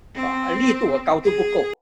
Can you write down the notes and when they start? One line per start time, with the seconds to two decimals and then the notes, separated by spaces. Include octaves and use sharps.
0.15 C4
1.23 G#4